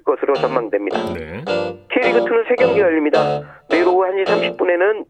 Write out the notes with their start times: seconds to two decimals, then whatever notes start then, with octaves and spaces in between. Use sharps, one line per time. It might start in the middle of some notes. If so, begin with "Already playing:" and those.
0.35 D#2 D#3 A#3
0.91 A#1 A2 A3
1.47 G2 F3 A#3 D4
2.03 A#1 A#2 G3 A#3
2.58 A1 G2 F3
3.14 D2 D3 A3 C4 D#4
3.71 A2 A3 C4 D#4
4.26 A#1 A#2 F3 A3 C4